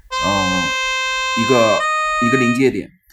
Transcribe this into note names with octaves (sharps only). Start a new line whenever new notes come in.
C5
D#5